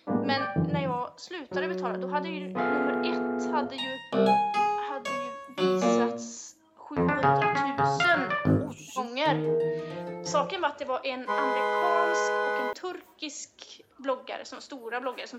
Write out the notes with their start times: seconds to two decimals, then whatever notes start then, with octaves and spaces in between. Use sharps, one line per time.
0.07 A2 G3 G#3 A#3 B3 D4
0.37 D5 G5
0.56 F#2 D3 E3
1.52 F#3
2.55 B3 F4 G#4 A4 E5 F5
3.78 A#5
4.13 C2
4.26 G#5
4.54 G#4
5.05 C#5
5.58 F#3
5.82 A#2
6.97 F2
7.09 D4
7.23 C#3
7.42 G#4
7.55 C#4
7.78 C#3
8.00 F5
8.14 F#3
8.30 D5
8.45 G#1
9.25 D#3
9.44 E2
9.60 A#5
9.79 D#5
9.90 F3
10.07 A4
10.26 F3
11.27 G#3 B4 C6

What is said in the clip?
Men när jag slutade betala, då hade ju nummer ett hade ju, hade ju visats 700 000 gånger. Saken var att det var en amerikansk och en turkisk bloggare, som, stora bloggare, som